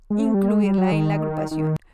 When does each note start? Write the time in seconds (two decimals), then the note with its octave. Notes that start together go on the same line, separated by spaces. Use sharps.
0.10 G#3
0.19 A3
0.34 G3
0.49 G#3
0.63 G3
0.78 F#3
0.92 D#3
1.51 D#3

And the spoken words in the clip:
incluirla en la agrupación.